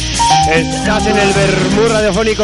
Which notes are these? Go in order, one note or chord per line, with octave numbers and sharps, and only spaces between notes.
A#5
D#3 G5
C4
G3
G4
D#3
C4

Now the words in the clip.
Estás en el Bermú radiofónico